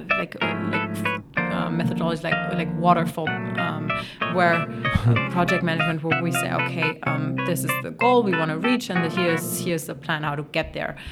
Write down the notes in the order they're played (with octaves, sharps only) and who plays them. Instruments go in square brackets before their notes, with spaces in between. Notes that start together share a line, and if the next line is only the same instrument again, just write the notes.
[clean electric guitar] D5 E5
G#2 F3 A3 C#4 E4 G#4 A#4
A4 B4
B4 C#5
D#2 D3 F3 A#3 C5 D5
D#2 D3 F3 A#3 D#5 F5
C2 A#2 F#3 A3 F#5
D#5 F5
D5 E5
C2 A#2 F#3 A3 C#5 D#5
D5 E5
C#5 D#5
C3 F3 G#3 C#4 C5 D5
D5 E5
D#5 F5
C3 F3 E5 F#5
D#5 F5
A4 B4
A4 B4
C2 C3 C#5
B4 C#5
C5 D5
C2 C3 C5
A4 B4
G4 A4
B1 A#2 F3 A3 F#4 G#4
F4
E4 F#4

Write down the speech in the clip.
like uh, like uh, methodologies like like waterfall, um, where uh, project management, where we say, okay, um, this is the goal we want to reach, and the, here's here's the plan how to get there.